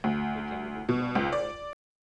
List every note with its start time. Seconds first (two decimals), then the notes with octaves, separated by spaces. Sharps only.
0.04 D2
0.89 B2
1.15 C#2
1.32 D5